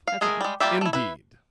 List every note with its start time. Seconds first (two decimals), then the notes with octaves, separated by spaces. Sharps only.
0.07 F5
0.21 G#3 A3 G#4 A#4
0.41 G3 G#3
0.60 G3 A#3 F4 G4 E5
0.81 A3 E4
0.93 E4 B4